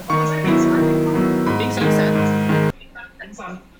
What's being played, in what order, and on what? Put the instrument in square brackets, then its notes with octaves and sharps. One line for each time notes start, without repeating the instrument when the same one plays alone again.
[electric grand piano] D#3 C#6
F#3 B3 E4
D#3
F#3 B3 E4
G#2 B5
D#3 G#3
G#2
D#3 G#3